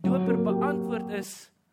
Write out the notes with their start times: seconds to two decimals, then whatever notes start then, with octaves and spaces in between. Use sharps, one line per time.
0.04 F#3
0.27 A#3
0.49 G4